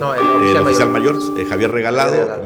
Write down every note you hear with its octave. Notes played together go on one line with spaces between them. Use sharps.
D4 G4 D6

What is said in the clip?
No, el el oficial mayor. mayor, eh, Javier Regalado.